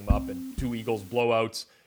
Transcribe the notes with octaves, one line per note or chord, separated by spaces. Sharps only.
C4
C4